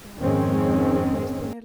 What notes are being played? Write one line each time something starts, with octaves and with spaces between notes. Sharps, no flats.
F2 G#2 D#3 G#3 C4 C#4